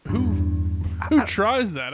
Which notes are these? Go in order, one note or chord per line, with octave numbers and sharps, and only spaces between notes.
E2 G2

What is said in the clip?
Who? Who tries that